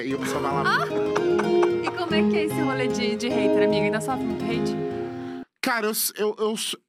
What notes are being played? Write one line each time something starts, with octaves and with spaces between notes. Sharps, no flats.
C3 C5
A#4
G#4
F4 A#4
D#3 G#3
C3 D#4 G#4
C5
F4 A#4
G#3
F4 A#4
A#2
G#3
C3 G#4 C5
G#3
C3 D#4 G#4
D#3 G#3
C3 G#4
F4
D#4
C4 F4
D#3 G#3
A#2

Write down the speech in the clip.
Aí o pessoal vai lá. Pro... E como é que é esse rolê de, de hater, amiga? Ainda sofre muito hate? Cara, eu, eu, eu-